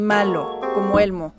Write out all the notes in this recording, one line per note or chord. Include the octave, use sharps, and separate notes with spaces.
F#3 G#3 A#3 A4 C#6
C4 G4 G#4 C#6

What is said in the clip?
malo, como Elmo